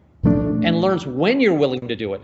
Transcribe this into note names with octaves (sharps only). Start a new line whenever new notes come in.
A#2 F3 A3 D4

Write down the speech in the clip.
and learns when you're willing to do it.